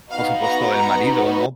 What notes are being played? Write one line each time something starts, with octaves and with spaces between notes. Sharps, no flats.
B3 D#4 F#4 F5
A#5
A#5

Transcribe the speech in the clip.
por supuesto, el marido, ¿no?